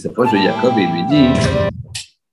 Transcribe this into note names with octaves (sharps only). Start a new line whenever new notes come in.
A2 G3 A#3 E4 G4 A5
A5
G5
A5
G5
E2 C3 G3 C4 E5
C5
D5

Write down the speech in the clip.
s'approche de Jacob et lui dit